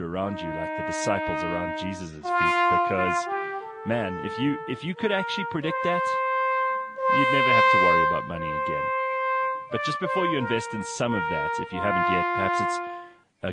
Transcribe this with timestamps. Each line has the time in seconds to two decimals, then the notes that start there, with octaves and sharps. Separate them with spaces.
0.22 D#4
2.25 F4
2.93 F4
3.27 G4
3.61 A4
4.97 A#4
5.64 C5
6.99 C5
8.35 C5
9.71 D5
10.05 C5
10.38 A#4
11.07 A#4
11.74 F4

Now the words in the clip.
around you like the disciples around Jesus' feet because, man, if you, if you could actually predict that, you'd never have to worry about money again. But just before you invest in some of that, if you haven't yet, perhaps it's a